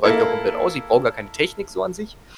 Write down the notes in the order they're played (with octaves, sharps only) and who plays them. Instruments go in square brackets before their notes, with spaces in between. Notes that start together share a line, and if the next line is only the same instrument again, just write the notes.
[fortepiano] A#3 E4 A4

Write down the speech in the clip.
reicht auch komplett aus. Ich brauche gar keine Technik so an sich